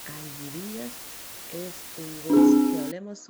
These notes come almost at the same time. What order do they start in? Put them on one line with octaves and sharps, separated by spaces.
D4 G#4 C4